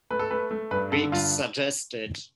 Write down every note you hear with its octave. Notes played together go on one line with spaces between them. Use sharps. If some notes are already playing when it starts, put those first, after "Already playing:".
A3 B4
A4
A3 B4
A3
G2 B4
D3 A4
G2 F4